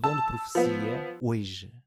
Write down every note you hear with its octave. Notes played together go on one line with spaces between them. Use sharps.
A5 E6
F3 B3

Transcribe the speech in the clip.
dom de profecia hoje